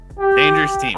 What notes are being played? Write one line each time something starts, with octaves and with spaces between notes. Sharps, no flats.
G4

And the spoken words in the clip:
Dangerous team.